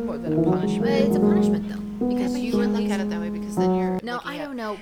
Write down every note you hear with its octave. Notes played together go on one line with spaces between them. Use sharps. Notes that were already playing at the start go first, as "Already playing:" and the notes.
Already playing: A#3
D#3
E3
F#3
G#3
A#3
G#3
F#3
G#3
B3
G#3
F#3